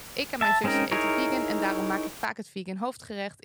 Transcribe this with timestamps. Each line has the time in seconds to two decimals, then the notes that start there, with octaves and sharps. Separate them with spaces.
0.41 E5 A5
0.64 G#3 C4 C#4 D#4 A#4
0.92 D#4 E4 G#4 A#4 C#5